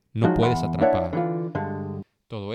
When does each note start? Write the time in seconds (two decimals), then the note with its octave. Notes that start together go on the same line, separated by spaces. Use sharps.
0.24 F3 F#3 G#3 D#4 F#4
0.42 E2 F#5 B5 C6
0.81 D4 E4 C#5 D5 E5 F#5
1.13 D3 E3 F4
1.55 G2 D3 G#3